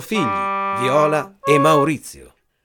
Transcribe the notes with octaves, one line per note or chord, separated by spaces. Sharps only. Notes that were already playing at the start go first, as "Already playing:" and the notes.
G3
C#5